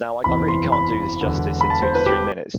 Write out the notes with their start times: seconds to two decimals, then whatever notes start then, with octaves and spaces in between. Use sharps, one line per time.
0.24 F#1 E2 C3 E3 B5
0.48 C6
0.72 B5
1.21 E1 E2 D3
1.61 B5
1.70 A5
1.82 C5
1.95 B4
2.06 G4